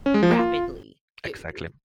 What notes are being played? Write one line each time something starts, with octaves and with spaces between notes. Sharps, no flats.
C#4
G#3
F3
A#3
F4